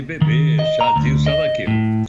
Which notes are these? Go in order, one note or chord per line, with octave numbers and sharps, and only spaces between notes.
D#3
D#5
A#5
D2
D#5
A2